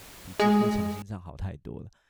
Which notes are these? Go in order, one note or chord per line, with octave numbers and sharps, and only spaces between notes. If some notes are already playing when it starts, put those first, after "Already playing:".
G#3